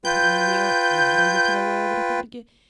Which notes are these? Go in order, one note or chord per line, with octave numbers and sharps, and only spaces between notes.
F4 B4 G5 G6